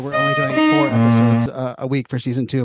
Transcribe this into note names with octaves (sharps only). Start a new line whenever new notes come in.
D#5
D#4
A#2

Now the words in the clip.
We're only doing four episodes uh, a week for season two.